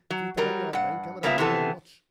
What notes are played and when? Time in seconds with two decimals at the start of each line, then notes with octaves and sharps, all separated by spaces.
0.10 F#3
0.37 F#3 G3 A#4
0.73 G2 F#5
1.23 C#3 G3 A#3 B3 F4 E5
1.38 C3 E3 B3 A4